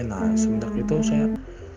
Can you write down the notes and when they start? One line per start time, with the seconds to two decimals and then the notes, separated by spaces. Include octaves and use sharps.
0.18 A3
0.55 G#3
0.91 A3